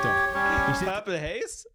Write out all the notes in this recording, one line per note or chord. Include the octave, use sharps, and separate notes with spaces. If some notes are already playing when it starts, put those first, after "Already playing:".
Already playing: G4 C#5
G3 C#4 G4 C#5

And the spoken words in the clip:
Doch. Purple Haze?